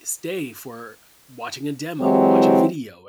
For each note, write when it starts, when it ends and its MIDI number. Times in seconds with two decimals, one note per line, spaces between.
2.00 2.65 52
2.00 2.65 54
2.00 2.65 56
2.00 2.65 60
2.00 2.65 64
2.00 2.65 67